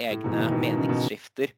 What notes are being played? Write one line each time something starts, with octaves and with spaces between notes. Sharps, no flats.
A2
G#2 B2
E3
B2 D#3
B2 D#3
D#3
C#3
B2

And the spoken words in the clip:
egne meningsskifter.